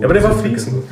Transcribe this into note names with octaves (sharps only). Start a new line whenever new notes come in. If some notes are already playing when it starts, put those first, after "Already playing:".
D3
G2
B2
C3
A2